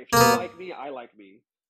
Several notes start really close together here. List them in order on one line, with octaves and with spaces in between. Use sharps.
A#3 A#4 B3